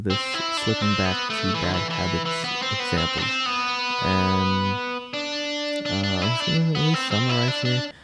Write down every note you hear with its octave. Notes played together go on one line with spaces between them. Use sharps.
C4
E4
D4
C4
B3
A3
E3
D3
E3
E3
E3
B3
C4
B3
C4
D4
C4
B3
D4
D4
D4
E4
D4
B3
C4
C4
E4
D4
D4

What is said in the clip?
this slipping back to bad habits examples, and uh, I'm just gonna at least summarize here.